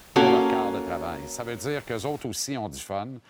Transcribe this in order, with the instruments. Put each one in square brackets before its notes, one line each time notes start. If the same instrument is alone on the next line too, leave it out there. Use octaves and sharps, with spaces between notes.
[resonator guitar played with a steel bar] A#3 C#4 F#4 A4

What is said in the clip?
pour leur quart de travail. Ça veut dire qu'eux autres aussi ont du fun